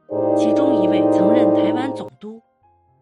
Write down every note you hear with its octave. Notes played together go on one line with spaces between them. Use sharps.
A2 D#4 G4 G#4 C5 D5